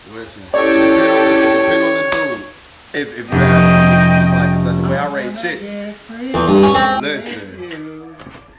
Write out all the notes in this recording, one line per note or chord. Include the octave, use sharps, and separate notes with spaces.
C#4 E4 G4 A4 C#5 D5 G5
F1 C#4 D#5 G5
E2
G2
C#4
C4